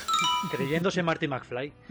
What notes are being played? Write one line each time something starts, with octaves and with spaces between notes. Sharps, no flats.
E6
D#6
D7
B5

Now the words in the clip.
Creyéndose Marty McFly.